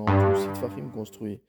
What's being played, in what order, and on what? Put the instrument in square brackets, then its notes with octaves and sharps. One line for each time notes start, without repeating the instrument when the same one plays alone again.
[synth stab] G2